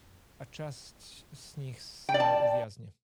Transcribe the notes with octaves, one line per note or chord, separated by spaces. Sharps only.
G5
D5
A5